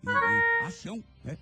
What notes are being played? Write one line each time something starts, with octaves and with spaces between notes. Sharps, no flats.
B4
C#5
A#4